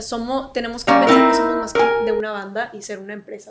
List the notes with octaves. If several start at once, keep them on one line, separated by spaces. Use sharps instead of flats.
G3 A#3 C#4
C4 D#4 E4 A#4
A#4 G#5